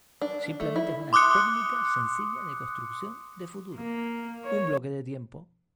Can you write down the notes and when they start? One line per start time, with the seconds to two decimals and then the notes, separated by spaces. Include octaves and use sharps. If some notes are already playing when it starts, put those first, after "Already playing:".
0.22 D4
0.60 A3
0.76 E4
1.13 C6 D6 D#6 F#6 C#7
3.76 A#3
4.45 C#5